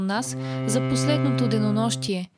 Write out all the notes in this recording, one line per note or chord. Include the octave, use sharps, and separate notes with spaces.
C3